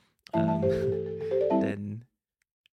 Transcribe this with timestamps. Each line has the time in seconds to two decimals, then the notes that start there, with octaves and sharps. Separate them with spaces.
0.33 G2 E3 A3 E4 E5 A5
0.48 E5 A5
0.63 G4 C5
0.73 A4
0.82 G4
0.92 A4
1.06 A4
1.21 A4
1.31 G4 C5
1.41 A4 D5
1.50 G3 C4 E4 E5 A5